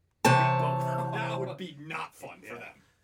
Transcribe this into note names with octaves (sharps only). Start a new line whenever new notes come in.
C3 E3 C4 C#5 A5